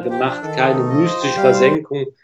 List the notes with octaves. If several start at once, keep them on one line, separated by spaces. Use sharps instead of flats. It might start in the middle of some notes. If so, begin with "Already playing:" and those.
Already playing: F3
G4
D4
D#3 A4
D#4
A3
F3 D#5
C5
G4
G3 F5
C5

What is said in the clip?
gemacht, keine mystische Versenkung.